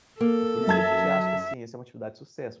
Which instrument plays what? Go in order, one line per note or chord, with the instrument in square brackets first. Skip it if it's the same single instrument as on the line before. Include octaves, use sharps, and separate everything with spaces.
[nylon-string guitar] A#3 [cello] A4
[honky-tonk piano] F#2 A5 G#6 [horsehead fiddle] E5